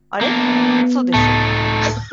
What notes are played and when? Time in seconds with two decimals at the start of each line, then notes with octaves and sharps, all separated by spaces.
0.21 A#3 B3 D4
1.14 C#2 A2 A3 D#4 A5